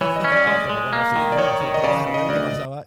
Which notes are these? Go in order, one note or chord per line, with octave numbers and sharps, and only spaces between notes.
E3 C#5
D#5
C#4
D5
G#3 D5
G#3
A#3
D#3
D5
D#3 C#5
D#3
D#5
C#3 D5
C#3
D#5
D2 D5